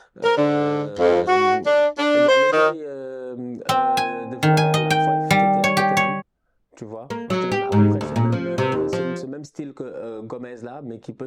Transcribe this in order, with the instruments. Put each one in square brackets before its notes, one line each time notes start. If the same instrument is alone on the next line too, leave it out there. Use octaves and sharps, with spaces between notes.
[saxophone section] A#4
D3
F2
F#4
D4
D4
C5
D#3
[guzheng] C4
G#5
D#3
G#5
D#5
G5
G3
C#5
G4
C#5
[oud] A#3
F#3
G4
G#2
D2
A#2
F3
C3
D#2
F3